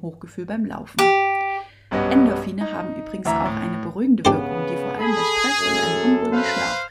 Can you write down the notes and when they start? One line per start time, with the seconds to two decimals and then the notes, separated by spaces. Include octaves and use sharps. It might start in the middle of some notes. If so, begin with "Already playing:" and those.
0.99 G4
1.91 B1 G2 B3 C#4 D#5
2.61 D#4
3.25 D2 E3 E5 A#5
3.46 A2
4.25 C#3 B3 D4 G4 C5
4.99 G#4 A4 B5
5.59 F#2 A4
6.33 B4 C5 F5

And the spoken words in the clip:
Hochgefühl beim Laufen. Endorphine haben übrigens auch eine beruhigende Wirkung, die vor allem bei Stress und einem unruhigen Schlaf